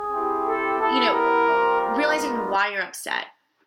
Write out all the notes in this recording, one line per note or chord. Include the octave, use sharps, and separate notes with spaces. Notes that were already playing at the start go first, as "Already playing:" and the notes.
Already playing: G#4
C4 E4 G4
A4
B3 E4 G4 A4
A#4
G3 C4 F4
A#4
G#3 B3 D4 F4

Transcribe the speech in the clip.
you know, realizing why you're upset